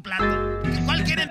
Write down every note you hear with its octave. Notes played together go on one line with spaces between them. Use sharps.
F#1 G#3 A#3 F#4 G#4 E6 G6 A6
F#1 E3 B3